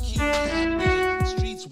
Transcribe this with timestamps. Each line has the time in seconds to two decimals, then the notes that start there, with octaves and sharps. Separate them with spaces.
0.19 D4
0.49 E4
0.80 F#4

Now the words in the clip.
keep capping, streets